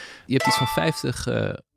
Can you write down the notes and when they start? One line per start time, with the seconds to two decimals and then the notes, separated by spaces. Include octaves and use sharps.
0.40 E5
0.44 A5
0.49 C#6
0.53 D6